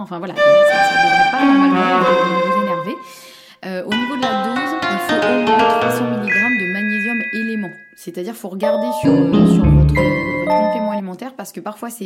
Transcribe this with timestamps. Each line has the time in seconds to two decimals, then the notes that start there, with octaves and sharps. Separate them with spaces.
0.37 D5
0.70 G5
1.39 C#4
1.74 F#3
2.03 C5
3.92 B4
4.22 C4
4.56 F#4
4.82 F4
5.09 D#4
5.22 G#3
5.47 A3
5.59 A#3
5.81 B2
6.28 G#6 B6 D#7
8.63 D5 D#5 A5
9.03 C#3 E3 C#4 D4 A#4 B4
9.32 E3 F3 G#3 A3 C#4 D#4
9.63 C#2 G#2 D3
9.95 F#3 D4 C5 B5 B6 C7
10.47 D#5 A5